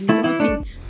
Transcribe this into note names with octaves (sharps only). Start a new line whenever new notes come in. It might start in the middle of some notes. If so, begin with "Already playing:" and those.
A3 E4
E3 E4
A3 D4